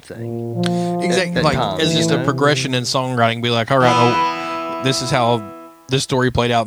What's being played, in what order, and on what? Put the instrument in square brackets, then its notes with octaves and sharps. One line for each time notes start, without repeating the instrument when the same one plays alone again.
[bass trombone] A#2
F3
D#2
E3
C3
[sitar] E3 B3 E4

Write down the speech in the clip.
thing. Exactly, at like times, as you just a progression in songwriting. Be like, all right, no, this is how this story played out,